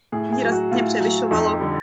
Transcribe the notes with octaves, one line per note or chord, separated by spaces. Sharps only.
A2 G#4
G#4
F#3
F#4
A2 F4
F#3
F2 D#4
D3 G3